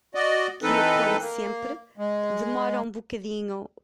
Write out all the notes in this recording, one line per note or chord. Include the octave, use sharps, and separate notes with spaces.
F#4 D5 D#5
E3 C4 D#4 A4 B4
A#3
G#3